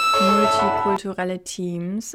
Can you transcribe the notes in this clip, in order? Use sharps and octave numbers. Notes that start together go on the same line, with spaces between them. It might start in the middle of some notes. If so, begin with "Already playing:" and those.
Already playing: E6
A4 C#5
A4 C#5
E5 A5
F#5 B5
E5 A5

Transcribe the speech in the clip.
multikulturelle Teams.